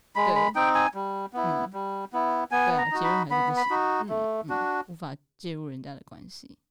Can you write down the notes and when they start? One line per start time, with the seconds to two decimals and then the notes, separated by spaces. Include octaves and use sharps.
0.16 G#3 B5
0.35 B5
0.55 C4 D#4 G5
0.75 G#5
0.94 G3
1.33 B3 E4
1.73 G3
2.13 B3 E4
2.51 B3 G#5
2.78 A#5
2.91 D#4 F#4
3.04 B5
3.31 B3 B5
3.57 B5
3.70 D#4 F#4
4.09 A3
4.49 D4 F#4